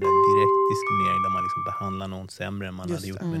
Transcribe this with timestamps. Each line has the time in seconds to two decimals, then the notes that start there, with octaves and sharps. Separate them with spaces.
0.02 G4 C6
0.82 D6 C#7